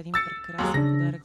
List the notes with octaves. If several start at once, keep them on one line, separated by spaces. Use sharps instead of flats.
E6 A6 C#7
D#2 F#3 G#3 C6
C#3 D4 A#6